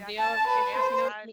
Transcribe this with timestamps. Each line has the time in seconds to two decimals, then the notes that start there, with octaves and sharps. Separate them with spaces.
0.19 A5
0.48 B4
0.77 C5